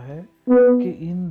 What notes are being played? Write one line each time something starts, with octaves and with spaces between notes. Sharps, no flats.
B3